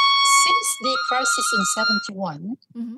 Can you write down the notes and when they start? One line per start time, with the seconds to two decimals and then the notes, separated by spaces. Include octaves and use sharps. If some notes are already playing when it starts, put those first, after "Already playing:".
Already playing: C#6
0.84 D#6
0.95 F6
1.09 D#6
1.21 F6
1.33 D#6
1.46 F6
1.60 D#6
1.77 F6